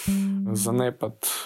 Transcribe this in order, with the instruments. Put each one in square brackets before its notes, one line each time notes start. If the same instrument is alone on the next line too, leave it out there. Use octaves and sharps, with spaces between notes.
[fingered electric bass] G3